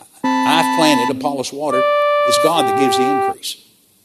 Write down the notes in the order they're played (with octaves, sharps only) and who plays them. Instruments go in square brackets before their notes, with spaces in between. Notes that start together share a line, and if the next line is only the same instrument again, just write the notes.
[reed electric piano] C4 [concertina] A5 B5
[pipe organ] D5
G4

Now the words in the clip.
I've planted, Apollos water. It's God that gives the increase.